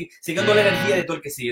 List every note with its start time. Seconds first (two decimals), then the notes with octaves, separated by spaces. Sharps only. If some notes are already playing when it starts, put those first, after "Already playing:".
0.40 A#2 C#4 F#6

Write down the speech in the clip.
siguiendo la energía de todo el que sigue.